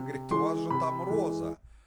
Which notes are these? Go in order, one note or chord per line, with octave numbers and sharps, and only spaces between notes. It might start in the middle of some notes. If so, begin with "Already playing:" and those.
Already playing: C3
E3 G#3 C6
C3 B5
E3 G#3